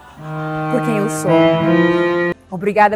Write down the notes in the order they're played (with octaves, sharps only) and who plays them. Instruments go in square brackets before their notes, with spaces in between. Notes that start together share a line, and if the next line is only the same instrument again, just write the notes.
[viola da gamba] D#3
E3
F3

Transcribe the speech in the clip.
por quem eu sou. Obrigada